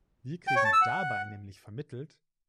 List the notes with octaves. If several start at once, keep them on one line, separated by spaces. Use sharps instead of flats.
G5
C#5
A5
E6
F#5